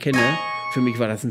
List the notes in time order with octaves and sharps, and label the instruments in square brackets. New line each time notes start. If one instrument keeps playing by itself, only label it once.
[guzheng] D#5 G#5 A#5 [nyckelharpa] C#6